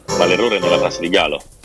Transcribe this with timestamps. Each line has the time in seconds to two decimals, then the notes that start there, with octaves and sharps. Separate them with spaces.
0.08 C2 B2 G3 G4 A4
0.62 C#2 C#3 F3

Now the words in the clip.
Ma l'errore è nella frase di Galo.